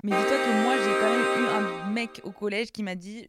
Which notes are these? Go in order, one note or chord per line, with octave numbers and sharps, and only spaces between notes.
A#3 C4 D#4 G4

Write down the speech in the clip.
Mais dis-toi que moi, j'ai quand même eu un mec au collège qui m'a dit